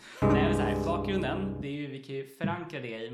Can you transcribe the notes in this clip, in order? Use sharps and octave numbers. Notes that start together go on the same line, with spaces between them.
C2 G2 G#3